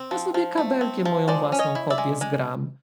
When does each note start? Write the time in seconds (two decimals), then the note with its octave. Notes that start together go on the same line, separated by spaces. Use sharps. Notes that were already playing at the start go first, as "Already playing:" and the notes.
Already playing: C4
0.11 F3
0.34 F3
0.58 A3
0.81 C4
1.05 F3
1.28 G#3 C5 D5
1.52 C#4
1.59 C#5 D#5
1.75 E4
1.90 D5 E5
1.98 G#3
2.21 G#3